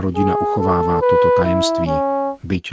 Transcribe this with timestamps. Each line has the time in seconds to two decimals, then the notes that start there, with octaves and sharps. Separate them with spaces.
0.16 G#4
0.59 A4
1.01 B4
1.44 E4
1.86 C#4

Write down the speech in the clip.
rodina uchovává toto tajemství, byť